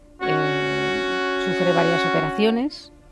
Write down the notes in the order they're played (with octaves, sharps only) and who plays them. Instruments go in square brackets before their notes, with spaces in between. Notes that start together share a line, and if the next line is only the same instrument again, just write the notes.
[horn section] C#4 F#4